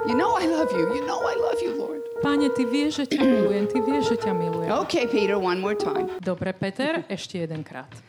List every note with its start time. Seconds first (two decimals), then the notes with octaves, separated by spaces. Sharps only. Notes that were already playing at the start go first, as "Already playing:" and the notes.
Already playing: A4 A#4
0.09 B4
0.25 B4
0.42 C5
0.58 B4
0.74 A#4
0.90 B4
1.20 A#4
1.36 A#4
2.16 A#4
2.26 A#4
2.37 B4
3.21 C5
3.31 G#4
3.42 G#4
3.75 A4
3.90 A4
4.05 A#4
4.21 A4
5.01 A#4
5.17 A4
5.64 G#4
5.80 G4
5.96 F#4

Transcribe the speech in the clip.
You know I love you. You know I love you, Lord. Páne, ty vieš, že ťa milujem, ty vieš, že ťa milujem. Okay, Peter, one more time. Dobre, Peter, ešte jedenkrát.